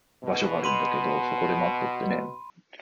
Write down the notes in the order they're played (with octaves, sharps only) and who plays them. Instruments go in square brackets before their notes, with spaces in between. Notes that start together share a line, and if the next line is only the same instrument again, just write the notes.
[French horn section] B2
[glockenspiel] B5 C6 D#7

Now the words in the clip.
場所があるんだけど、そこで待っとってね、